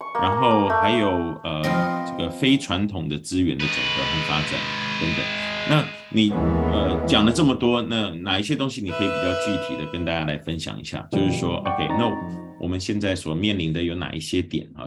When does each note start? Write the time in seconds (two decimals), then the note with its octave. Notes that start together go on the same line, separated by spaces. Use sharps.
0.01 C#6
0.15 A#3
0.32 A#5
0.51 D6
0.70 A3
1.63 F3 B3 C4 D#5
3.61 G#3 B4
6.30 D#2 E3 G#3 B3 C#4
8.89 B4 E5
11.12 B2 D#3 F3 G3
11.65 D5 F#5 G5 C#6
11.89 C4 D#4 A#5 A6
12.21 F2